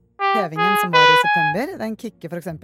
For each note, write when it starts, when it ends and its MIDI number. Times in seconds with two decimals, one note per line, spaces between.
0.20 0.43 67
0.58 0.84 68
0.94 1.21 71
1.24 1.51 80